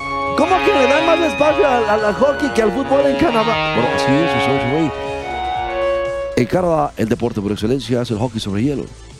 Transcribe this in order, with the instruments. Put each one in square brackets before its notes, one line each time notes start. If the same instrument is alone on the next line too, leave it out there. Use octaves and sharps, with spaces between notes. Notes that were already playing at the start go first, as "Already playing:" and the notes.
Already playing: [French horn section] C#3 [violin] C#6
[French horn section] C#3 [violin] D#6
[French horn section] C#3
[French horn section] C#3 [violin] F#6
[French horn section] A#2
C#3
[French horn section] D#3 [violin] A#5
[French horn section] C#3 [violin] G#5
[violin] F#5
[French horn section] C#3 [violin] D#5
[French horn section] A#2 [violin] F#5
[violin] C#5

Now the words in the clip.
¿cómo que le dan más espacio al, al- al hockey que al fútbol en Canadá? Bueno, así es, Chewe. En Canadá, el deporte por excelencia es el hockey sobre hielo.